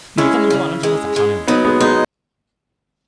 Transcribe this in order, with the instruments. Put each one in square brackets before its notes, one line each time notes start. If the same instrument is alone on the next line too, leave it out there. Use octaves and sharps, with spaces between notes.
[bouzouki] G#3 [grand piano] C#4 E4
[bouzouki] C#3
G#3
G#3
[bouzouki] F#3 [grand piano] B3 D#4
[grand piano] G#3 B3
[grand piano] G#3 B3 [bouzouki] D#4